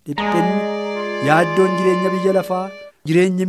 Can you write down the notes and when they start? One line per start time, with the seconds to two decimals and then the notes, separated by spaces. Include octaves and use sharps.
0.18 G#3 G#4 D5 A#5
0.95 F4